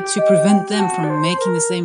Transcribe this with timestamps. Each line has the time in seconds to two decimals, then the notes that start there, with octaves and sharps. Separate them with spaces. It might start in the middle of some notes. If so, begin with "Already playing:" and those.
Already playing: G4
0.18 D#5
0.49 G5
0.70 G4
0.79 F#4 A5
1.04 D5
1.10 C5
1.28 C5
1.40 A#4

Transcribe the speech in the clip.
to prevent them from making the same